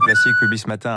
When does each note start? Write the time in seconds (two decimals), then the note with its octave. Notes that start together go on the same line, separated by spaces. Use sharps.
0.01 D6
0.08 A6
0.14 F#6